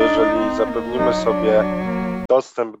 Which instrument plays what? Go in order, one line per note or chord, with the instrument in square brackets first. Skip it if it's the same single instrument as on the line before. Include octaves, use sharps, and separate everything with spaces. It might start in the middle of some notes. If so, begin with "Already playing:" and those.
Already playing: [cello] D4 [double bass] D#4
[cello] C4
A#3
[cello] F#3 [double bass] D#4
[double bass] D4
D4
A#3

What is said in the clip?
jeżeli zapewnimy sobie dostęp